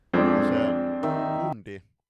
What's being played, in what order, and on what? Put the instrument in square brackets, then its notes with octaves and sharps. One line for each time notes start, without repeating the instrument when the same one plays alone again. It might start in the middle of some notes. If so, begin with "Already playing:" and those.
[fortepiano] F2 F3 G#3 [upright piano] C4 D4
[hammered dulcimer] D#3 E5